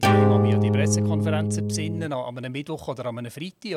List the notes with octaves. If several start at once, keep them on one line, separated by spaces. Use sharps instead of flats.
G#2 G4